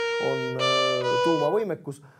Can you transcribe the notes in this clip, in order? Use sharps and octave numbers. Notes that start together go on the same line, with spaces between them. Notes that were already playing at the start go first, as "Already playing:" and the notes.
Already playing: A#4
D5
B4